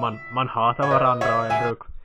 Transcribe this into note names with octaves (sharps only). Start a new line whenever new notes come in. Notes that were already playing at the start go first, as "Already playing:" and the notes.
Already playing: E5
C#5
B4 D#5
C#5 E5
E5 G#5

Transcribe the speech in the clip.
man, man hatar varandra och jag brukar